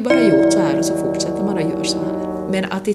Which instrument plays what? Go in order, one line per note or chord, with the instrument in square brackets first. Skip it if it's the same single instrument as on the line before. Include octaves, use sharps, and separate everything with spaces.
[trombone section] D#2 D#3 F#3 [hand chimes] E4 [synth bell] D5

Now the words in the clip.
bara gjort så här och så fortsätter man att göra så här. Men att i